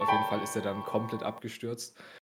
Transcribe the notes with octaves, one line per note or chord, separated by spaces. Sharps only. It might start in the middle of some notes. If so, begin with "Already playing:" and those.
Already playing: A5 C#6
G5 B5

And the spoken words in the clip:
Auf jeden Fall ist er dann komplett abgestürzt.